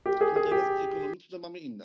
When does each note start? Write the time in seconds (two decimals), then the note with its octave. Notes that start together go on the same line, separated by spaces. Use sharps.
0.06 G4
0.21 G#4
0.36 G#4
0.52 G4